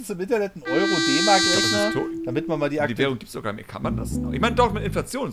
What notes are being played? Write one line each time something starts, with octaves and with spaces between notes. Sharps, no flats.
E4 G4
B1 A#2
D2 G3 B3
A#1
G#1